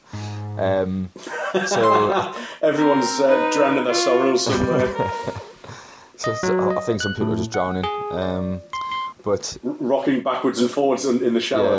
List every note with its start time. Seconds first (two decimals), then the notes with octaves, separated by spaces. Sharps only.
0.13 G#2
1.83 C6
2.74 C4 A#4
3.27 D#4 B4
3.86 F4 C#6
4.49 G3
4.95 A#4
6.24 D#5
6.43 F#3
6.70 D#5
7.00 F#6
7.21 A2
7.54 F#5
7.84 G#4
8.22 D5
8.73 C6
8.92 C6